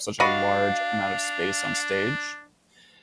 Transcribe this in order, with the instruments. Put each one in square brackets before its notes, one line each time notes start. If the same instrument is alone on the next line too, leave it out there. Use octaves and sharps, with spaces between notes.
[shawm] D4 [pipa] F#4 D#5 B5 [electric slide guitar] F5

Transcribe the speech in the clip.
such a large amount of space on stage.